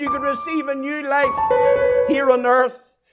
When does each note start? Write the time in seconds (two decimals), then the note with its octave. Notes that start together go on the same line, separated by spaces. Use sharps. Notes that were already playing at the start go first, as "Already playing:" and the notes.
0.07 D6
1.23 C#6
1.37 A5
1.50 B4
1.63 C#5
1.76 B4
1.89 C#5